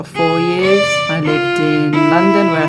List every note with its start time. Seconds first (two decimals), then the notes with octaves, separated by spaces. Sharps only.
0.15 G#4
0.61 D5
1.25 F4
1.92 E4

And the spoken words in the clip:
of four years, I lived in London, where I